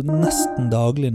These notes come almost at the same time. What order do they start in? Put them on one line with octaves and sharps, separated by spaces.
D#4 D#5 F4 D4 G5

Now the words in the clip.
nesten daglig